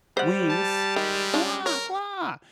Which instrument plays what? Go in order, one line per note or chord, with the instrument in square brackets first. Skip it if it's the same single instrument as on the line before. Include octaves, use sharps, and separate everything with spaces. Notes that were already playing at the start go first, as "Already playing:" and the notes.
[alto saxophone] G3 [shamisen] C5 F#5
[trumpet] A5
[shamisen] D#3 [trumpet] G#3
[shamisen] C#4 D4 F4
[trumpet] A#4 [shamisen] C#5